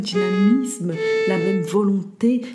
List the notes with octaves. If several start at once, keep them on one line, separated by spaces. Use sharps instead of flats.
G#4
A4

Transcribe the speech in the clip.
dynamisme, la même volonté,